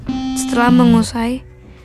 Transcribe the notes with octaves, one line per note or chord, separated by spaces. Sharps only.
C4
F3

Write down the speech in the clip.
setelah menguasai